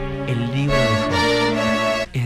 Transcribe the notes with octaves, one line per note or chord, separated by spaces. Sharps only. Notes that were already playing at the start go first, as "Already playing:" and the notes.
Already playing: C#3 G3 C#4
A#2 A3 D4 C#5 E5
A#4 D5
C#5 E5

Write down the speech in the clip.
el libro de Job. Es